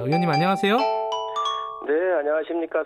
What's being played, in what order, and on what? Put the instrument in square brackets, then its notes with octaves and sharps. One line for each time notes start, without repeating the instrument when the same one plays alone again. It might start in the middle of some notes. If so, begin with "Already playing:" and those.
Already playing: [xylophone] G4 D5
G5
G5
A4 E5 G5 A5
B5
D6
C#6